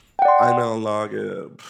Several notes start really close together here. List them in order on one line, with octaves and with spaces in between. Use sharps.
G5 F#5 D5 C6